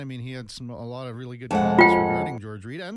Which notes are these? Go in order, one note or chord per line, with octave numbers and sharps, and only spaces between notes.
F2 G#3 F#5
F4 G5